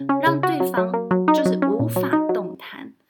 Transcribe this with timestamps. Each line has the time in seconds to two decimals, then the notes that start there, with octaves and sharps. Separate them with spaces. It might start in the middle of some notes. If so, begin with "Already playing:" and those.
Already playing: C#3
0.09 C#4
0.27 C#3
0.43 F#4
0.60 F#3
0.77 F#3
0.94 A#3
1.11 F#3
1.28 D#4
1.46 F#3
1.62 C#4
1.79 A#2
1.96 F#3
2.13 D#4
2.29 F#3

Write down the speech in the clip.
让对方就是无法动弹？